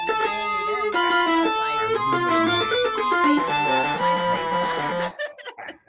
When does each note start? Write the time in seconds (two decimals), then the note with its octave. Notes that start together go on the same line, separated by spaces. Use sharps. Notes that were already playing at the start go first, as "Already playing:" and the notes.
Already playing: A5
0.09 A4
0.21 A4
0.25 G#4
0.94 F4 B5
1.10 F4
1.28 E4
1.45 A4 A5
1.95 G#4 C6
2.13 F4
2.30 E4
2.47 F4 D6
2.61 A4
2.72 B4
2.86 A4
2.98 G#4 C6
3.12 F4
3.24 D4
3.37 E3
3.49 D3 A5
3.67 C3
3.83 D3
3.96 E3
4.00 F3 B5
4.17 F3
4.35 E3
4.52 F3 B5
4.65 E3
4.78 D3
4.90 F3